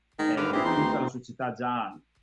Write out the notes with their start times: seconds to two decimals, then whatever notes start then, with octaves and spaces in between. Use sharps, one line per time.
0.19 G#2 D#3
0.37 G2 D3 B4 D6 F6
0.53 A#1 C4 E4 G4 G#4
0.65 E2 D#4 C6
0.78 D2